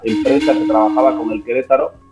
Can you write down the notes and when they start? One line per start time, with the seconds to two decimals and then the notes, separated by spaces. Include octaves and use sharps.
0.08 D#4
0.25 C#4
0.40 D#4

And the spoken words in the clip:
empresa que trabajaba con el Querétaro